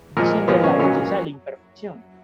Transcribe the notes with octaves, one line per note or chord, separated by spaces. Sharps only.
A#2 F3 G#3 A#4
A#2 F3 G#3 B3
C#4
A#2 F#3 C#4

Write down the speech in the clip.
diciendo la belleza de la imperfección,